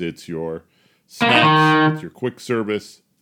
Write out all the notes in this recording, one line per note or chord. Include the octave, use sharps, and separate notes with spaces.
A#3
B3
D#4
D#3